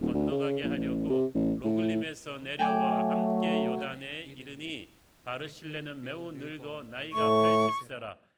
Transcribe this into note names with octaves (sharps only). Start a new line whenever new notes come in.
D#1
D2
C#3
A#1
A1
C3
A1
A2
F#3 A3 G5 G#5 D6
A2 A3 C#6